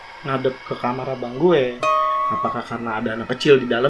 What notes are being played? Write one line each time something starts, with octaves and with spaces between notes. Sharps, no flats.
D#5 C#6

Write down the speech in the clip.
ngadep ke kamar abang gue apakah karena ada anak kecil di dalam?